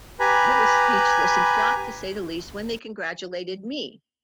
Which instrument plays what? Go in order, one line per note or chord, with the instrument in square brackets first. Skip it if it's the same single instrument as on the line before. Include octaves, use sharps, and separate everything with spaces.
[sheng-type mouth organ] G4 B4 G#5 A#5 B5